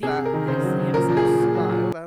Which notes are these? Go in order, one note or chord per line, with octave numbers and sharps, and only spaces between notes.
C3 G#4
C3
A#4
D#3
C#3 C5
F#3
C#3
A#2 A#4
F3
G#4
F3
A#2
F#3
A#2